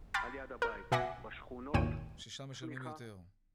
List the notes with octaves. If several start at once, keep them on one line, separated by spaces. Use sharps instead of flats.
G5 B5 C6 D6 F6 A6
A#4
B2 E5 F#5 G#5 D6 A#6
G#1 D#2 A#2 C#5 G5 D#7